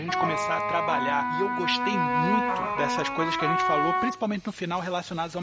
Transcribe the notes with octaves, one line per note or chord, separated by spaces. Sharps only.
F#4
G#3
B3
F#3
G#3
B3
C#4
E4
F#4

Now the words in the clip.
gente começar a trabalhar. E eu gostei muito dessas coisas que a gente falou, principalmente no final relacionadas ao